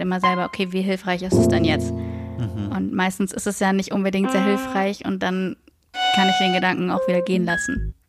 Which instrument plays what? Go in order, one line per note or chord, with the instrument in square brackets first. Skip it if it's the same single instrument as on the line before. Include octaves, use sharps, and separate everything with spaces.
[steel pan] C6
[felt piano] F2 A#2 A3
[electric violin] C4
[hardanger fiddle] F#5
[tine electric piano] C5
A3
G#6
G#1